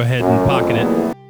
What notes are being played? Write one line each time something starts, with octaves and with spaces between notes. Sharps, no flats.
F#2 F#3
A3
F2
A3
A#3
E2 B3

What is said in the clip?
ahead and pocket it